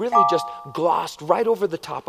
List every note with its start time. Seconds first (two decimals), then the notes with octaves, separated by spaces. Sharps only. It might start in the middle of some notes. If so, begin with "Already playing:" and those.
0.12 F5 G#5 A#5 D6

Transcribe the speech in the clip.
really just glossed right over the top